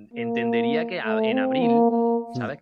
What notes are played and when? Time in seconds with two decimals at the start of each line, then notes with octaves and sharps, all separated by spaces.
0.13 A#3
1.03 A3
1.32 C4
1.62 A#3
1.91 A#3